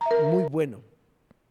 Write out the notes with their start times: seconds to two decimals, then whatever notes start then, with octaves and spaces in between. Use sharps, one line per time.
0.01 A#5
0.06 E5
0.11 A#4